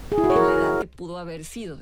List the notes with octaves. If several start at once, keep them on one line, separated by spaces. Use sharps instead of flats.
G#4
E4
F#4
C#5
A#4